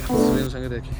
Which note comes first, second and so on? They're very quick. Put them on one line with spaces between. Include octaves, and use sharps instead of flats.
B3 A3 D4